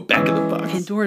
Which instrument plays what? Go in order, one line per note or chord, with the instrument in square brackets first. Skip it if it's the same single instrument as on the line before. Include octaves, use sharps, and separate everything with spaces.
[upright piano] E3 G#3 C#4 E6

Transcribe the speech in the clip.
back in the box. Pandora